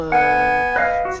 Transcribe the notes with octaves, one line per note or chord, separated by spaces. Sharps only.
B3 F#5 G#5
B4 D#5 F5
F#4